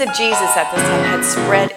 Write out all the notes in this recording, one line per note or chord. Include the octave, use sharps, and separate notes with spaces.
G#5 F6
D#5 F#5 A5 B5 C6 F6
G1 C#3 F3 B3 C#4 F#6
D#6 F#6 A#6 B6
B2 D#3 G#3 F4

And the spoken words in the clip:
of Jesus at this time had spread